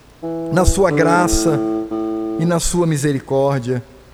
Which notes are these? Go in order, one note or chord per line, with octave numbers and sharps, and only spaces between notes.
E3
D3
G#2
A2
A2